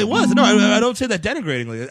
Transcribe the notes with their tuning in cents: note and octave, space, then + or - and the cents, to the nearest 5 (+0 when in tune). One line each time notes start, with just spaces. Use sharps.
G#3 -45 B3 -15